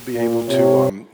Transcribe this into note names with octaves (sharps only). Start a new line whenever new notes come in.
A#2
C3 C#5